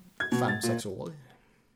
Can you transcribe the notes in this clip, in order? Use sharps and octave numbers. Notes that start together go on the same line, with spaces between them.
G#6
B2
A6
A#2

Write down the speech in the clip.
5-6 år.